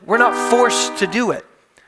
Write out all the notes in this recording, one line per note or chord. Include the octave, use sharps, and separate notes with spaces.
B3 D#4 G4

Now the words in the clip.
We're not forced to do it.